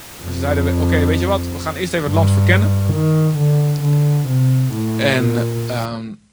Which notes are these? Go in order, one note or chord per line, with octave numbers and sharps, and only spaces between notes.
F2
G2
D#3
D3
D3
C3
A2
A#2